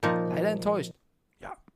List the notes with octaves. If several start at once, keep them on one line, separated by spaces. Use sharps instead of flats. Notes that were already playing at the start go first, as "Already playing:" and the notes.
A#2 F3 A#3 D#4